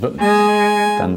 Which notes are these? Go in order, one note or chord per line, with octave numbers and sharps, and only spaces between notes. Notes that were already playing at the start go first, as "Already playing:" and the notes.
G#3 G#5